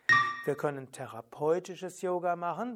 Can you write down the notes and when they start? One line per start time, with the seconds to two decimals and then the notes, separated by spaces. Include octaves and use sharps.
0.09 D6 A#6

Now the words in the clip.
Wir können therapeutisches Yoga machen.